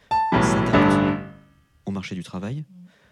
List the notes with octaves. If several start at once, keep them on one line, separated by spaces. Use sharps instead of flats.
A5
B1 A2 E3 G3
A1 G2 D3 A3